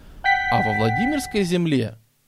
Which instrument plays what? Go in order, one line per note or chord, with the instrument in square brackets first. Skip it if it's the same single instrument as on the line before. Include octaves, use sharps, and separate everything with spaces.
[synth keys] F#5 G5 B6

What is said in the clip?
А во Владимирской земле